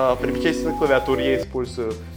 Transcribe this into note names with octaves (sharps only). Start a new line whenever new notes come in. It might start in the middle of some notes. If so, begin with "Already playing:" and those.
B3 C#4 F#4 B4
G#5
E4 B4 D5